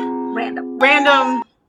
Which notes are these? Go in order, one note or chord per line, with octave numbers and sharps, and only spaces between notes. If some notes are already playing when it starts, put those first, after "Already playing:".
Already playing: C4 F4 G#4 A#5
G#5
A#5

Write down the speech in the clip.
Random. random.